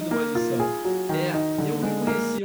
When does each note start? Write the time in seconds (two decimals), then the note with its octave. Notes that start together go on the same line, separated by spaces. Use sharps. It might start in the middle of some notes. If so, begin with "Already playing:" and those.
Already playing: D#4
0.11 A#3
0.35 F4
0.60 G#4
0.84 F#3
1.09 D#3
1.34 D#4
1.58 D3
1.83 G#3
2.07 A#3